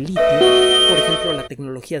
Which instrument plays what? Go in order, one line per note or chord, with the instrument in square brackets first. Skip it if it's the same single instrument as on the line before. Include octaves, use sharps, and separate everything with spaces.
[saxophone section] A3 D#5 [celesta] B4 E5
[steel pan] F#4 [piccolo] G7